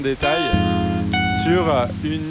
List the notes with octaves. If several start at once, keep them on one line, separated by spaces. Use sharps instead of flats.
F4
F2 G#2
F#5